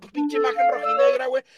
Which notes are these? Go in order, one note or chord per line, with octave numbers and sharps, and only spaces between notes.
D4
A4
F5
D5
E6
C#5